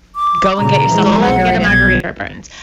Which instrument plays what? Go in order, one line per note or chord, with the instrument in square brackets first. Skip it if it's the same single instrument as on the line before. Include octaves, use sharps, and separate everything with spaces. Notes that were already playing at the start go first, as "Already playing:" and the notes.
[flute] D6
[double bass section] A#2 C#3 [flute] A#5
[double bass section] E3 F3 G#3
[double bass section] B1 [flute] F#5
[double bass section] B1 B2 [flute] G#6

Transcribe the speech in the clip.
Go and get yourself Go a margarita. get a margarita at Burton's.